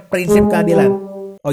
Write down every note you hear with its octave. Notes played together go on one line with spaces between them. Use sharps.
G#3
G3